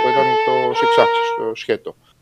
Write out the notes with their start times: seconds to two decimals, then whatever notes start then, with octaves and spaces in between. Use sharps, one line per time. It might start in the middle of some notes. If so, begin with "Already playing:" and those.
Already playing: A4
0.73 A#4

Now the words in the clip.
πρώτο ήταν το Six Axis, το σχέτο.